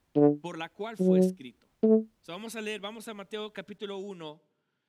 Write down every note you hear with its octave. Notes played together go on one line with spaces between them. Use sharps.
D3
F#3
A3